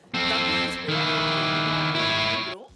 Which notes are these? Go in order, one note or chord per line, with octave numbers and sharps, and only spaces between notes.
C4 A4
D#3 E4
E4 C#5